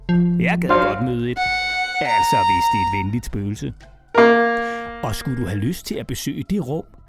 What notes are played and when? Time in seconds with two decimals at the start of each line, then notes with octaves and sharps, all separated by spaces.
0.09 F3
0.69 F#3 D4 C5 F5
1.37 F#5
2.07 A#5
4.14 A#3 A#4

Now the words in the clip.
Jeg gad godt møde et. Altså hvis det er et venligt spøgelse. Og skulle du have lyst til at besøge det rum,